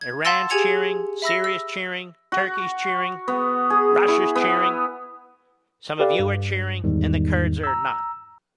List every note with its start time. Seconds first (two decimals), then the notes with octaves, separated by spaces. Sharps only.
0.01 G#6
0.25 F5 F#5 A5 C6 E6 A6
0.50 G4 G#4 G#5 G#6 C#7 F7
1.22 E5 B5 E6 A#6
1.44 E6
2.32 F#4
3.28 B3
3.70 G#4
4.08 E4
4.35 B3
5.99 G4 A4 B4 D5 F5
6.19 G2
6.84 E2 G#2 D#3 G3
7.64 A#5 E6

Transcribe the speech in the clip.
Iran's cheering, Syria's cheering, Turkey's cheering, Russia's cheering. Some of you are cheering, and the Kurds are not.